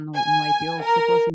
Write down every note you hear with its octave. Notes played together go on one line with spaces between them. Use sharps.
G#5
A#4